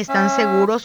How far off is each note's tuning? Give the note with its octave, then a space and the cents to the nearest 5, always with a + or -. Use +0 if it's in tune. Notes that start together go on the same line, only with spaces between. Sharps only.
C#4 -25 E5 +0